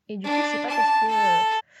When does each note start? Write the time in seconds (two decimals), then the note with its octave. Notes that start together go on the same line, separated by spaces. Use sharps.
0.24 D4
0.69 A5
1.08 A4